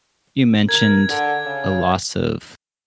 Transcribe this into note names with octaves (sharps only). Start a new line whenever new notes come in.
A#4 G#6
D3
C#3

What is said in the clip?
You mentioned a loss of